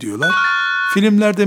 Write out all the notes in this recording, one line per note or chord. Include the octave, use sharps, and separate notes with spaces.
F#6
C#6
F6
A6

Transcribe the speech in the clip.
diyorlar. Filmlerde,